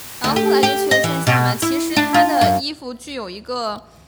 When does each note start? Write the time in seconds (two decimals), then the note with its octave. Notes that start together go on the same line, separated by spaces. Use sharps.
0.24 D2
0.36 G4
0.63 G4
0.91 D#5
1.04 E3
1.27 B2
1.62 E4
1.96 D4
2.14 F4
2.41 F#2